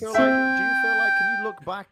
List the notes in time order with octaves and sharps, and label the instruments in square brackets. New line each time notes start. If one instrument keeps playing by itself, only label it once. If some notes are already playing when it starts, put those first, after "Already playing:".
[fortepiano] C4 E5 [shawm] G5